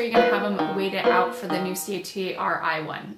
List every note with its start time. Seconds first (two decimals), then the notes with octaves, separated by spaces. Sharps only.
0.15 A#3 F4 B4
0.59 D#3
1.04 A#3 F4 B4
1.50 D#3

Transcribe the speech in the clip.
are you going to have them wait it out for the new CTRI one?